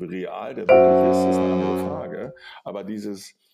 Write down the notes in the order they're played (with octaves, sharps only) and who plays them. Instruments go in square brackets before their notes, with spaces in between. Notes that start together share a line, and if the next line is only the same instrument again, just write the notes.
[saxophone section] F#2 [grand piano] F#4 E5 D7 [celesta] C5